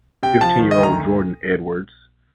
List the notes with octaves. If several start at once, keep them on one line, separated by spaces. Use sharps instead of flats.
C3 G5
F3 A5
D#3
D#5
D2
A#5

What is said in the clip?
15 year old Jordan Edwards